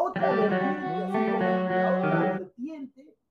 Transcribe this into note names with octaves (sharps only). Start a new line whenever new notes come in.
G3
F#3 G4
G3
G3
F#3 F#4
G3
F#4
A3 G4
G3
F#3 F#4
F#3 F#4
D#3 G4
E3
F#3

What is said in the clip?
otra vertiente, así como la otra vertiente,